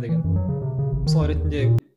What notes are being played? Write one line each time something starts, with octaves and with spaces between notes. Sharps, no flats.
E3
F#2
F#3
C#3
C3
C#3
G#1
D#3
E2
E2
A#2